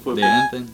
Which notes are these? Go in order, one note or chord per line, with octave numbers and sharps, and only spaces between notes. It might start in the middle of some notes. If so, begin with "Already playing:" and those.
G#5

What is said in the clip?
Foi The Anthem.